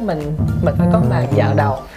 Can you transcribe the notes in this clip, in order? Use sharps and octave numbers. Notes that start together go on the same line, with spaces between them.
G1 D#2 A2
F3
B2
G#2 D3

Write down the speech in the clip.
Mình mình phải có màn dạo đầu